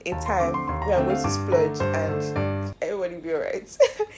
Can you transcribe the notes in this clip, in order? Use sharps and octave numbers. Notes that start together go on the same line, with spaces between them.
D#2 A5
C6
D3 A3 C4 D6
C6
D#2 C6
A#5
D3 A3 C4 G5
F5
G2 D6
D3 A3 A#5
G2 C5
D3 A3
G2 D5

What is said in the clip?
a time where I'm going to splurge and everybody will be alright.